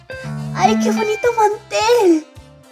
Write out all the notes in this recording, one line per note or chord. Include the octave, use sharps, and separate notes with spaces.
C5
D2
A3
G5